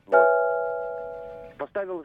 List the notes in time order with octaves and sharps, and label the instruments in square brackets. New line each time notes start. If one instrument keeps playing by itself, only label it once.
[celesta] B4 C#5 E5 G#5 F6